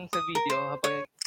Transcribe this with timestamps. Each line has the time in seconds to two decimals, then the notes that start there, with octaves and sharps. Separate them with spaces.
0.13 D#6
0.35 A#4
0.50 C5
0.84 C#5